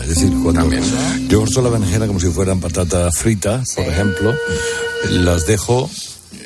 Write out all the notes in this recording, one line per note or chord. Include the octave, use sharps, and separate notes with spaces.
B1 E2 C4
A#4 F#6